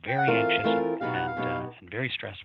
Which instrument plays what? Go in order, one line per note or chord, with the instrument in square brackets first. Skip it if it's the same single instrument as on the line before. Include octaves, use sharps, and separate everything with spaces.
[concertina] G5
F#5
[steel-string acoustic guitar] E3 A3 C4 F4 A#4 [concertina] F5
[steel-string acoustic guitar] E3 A3 C4 F4 A#4
[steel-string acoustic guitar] B2 F#3 B3 D#4 G4 [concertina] F5
[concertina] F#5
F5
[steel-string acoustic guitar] B2 F#3 B3 D#4 G4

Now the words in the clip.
very anxious and and uh, and very stressed